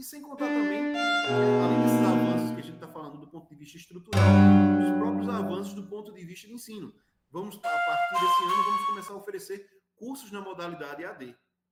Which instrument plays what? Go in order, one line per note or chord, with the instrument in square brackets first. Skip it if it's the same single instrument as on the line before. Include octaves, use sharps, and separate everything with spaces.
[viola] D4
F5
[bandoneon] B2 [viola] G#4
[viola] A#3 D#4
[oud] G2 F#3
[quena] F5
C6
C#6